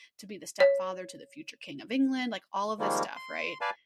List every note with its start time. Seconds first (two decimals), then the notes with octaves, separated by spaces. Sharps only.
0.60 C#5
2.79 D#3 F3 G3 G#3 A#3
3.16 C6
3.61 B4 D5 F5 G#5 A5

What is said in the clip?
to be the stepfather to the future king of England. Like all of this stuff, right?